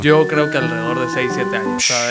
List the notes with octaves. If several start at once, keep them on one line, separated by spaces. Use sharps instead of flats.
F#3 F#4 A6
D#3 D#4 F#6
E3 E4 A6
E3 E4 C6
F#4 A6
G4
F#3 F#4
G3 G4 C6
B3 B4 A5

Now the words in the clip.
Yo creo que alrededor de 6, 7 años.